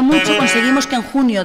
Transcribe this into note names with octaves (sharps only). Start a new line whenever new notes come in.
F#3
G#3
F#3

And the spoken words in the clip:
mucho, conseguimos que en junio